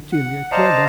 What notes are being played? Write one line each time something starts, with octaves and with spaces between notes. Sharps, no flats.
F#5
C5 D5 D#5 F5 A5 A#5